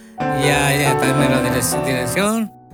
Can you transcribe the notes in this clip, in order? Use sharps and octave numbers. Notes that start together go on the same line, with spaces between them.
D3 C4
G4 B4
D2
D3 F#4 A4
C4 E4
D2 B3 D4
C4
D4
E2 C4
D4 F#4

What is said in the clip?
Y ya ella también la direc- dirección.